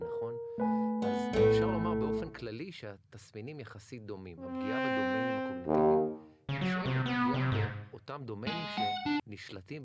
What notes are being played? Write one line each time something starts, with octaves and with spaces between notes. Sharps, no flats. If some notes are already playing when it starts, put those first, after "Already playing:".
A#4
A3 B4 G#5
B3
A#1 A2 A3
C4
D#2
C#3
F#3
C3
B3
C3
G#2
G#3
F#5
D4